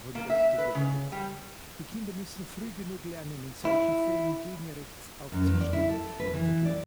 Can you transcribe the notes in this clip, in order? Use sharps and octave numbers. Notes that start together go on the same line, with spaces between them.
A#3
E5
B4
C#3
G3
E4
F#2
E2
D5
E4
A4
B4
E3
D5